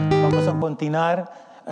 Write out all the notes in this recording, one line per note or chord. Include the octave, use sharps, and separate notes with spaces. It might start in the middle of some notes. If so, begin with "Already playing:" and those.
Already playing: G#2 D#3
G4
B4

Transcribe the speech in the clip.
Vamos a continuar